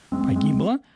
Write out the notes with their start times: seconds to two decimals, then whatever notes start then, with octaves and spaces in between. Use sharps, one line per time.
0.12 G#3 C4
0.36 G#3 C4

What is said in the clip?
погибла,